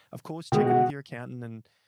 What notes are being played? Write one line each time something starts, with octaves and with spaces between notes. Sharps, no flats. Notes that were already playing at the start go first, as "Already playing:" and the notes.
B2 G#3 G5
F#4 F#5